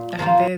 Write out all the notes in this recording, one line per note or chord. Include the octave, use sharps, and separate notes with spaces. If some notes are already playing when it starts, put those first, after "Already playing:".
Already playing: A#2
F3 A#3 F4 C5